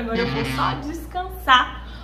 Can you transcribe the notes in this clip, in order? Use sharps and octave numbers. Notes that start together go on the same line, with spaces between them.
F#3
C3
C#3
C3